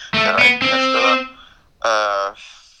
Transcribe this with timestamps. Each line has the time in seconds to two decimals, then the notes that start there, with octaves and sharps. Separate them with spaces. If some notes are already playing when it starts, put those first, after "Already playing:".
0.14 A3
0.39 B3
0.62 C4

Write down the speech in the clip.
der Reifenhersteller. Äh,